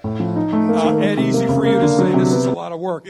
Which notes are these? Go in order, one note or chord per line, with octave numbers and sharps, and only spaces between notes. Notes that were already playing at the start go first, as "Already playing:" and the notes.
A2
F3
D#4
A3
A#3
D#3
G#3
C3
A#3
C#3
A#3
D3
F#3
C3
B3